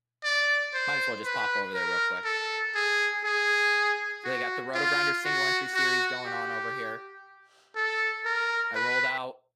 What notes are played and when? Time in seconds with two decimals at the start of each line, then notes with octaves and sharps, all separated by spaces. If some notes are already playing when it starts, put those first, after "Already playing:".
0.24 D5
0.74 C5
1.25 B4
1.74 A#4
2.25 A4
2.75 G#4
3.25 G#4
4.25 F#4
4.75 F4
5.25 F#4
5.75 F#4
6.25 G4
7.76 A4
8.26 A#4
8.75 B4